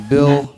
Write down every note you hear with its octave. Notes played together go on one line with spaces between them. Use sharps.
C#3